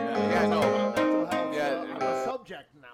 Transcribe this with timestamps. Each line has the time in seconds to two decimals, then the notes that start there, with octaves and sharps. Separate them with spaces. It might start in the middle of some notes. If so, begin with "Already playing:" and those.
Already playing: A#3 C#4
0.15 G#2
0.31 A#2
0.39 G#2
0.62 A#2 G#3 C4
0.97 C4 D#4
1.31 C4 D#4
2.01 C3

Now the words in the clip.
We're yeah, talking no. about mental health. Yeah, so I'm uh, a subject now.